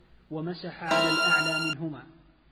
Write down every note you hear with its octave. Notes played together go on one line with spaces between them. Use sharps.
C4 E4 A#4 F6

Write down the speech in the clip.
ومسح على الأعلى منهما